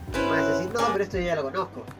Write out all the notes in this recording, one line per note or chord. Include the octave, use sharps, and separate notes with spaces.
C#4 E4 B4 C5
A#3 B3 D4 G#5